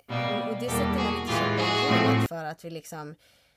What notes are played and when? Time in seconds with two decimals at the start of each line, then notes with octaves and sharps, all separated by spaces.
0.08 B2 G3 A#3
0.67 E2 B2 G3 A#3 G4 A4
0.97 F#4 G#4
1.27 A2 E3 G#3 F4 G4
1.56 F#4 G#4
1.86 A2 F3 A3 C4